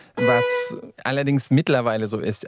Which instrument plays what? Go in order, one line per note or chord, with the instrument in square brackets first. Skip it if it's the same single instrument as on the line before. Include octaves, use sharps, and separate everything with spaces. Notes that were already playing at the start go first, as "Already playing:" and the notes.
[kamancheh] B4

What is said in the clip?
was allerdings mittlerweile so ist.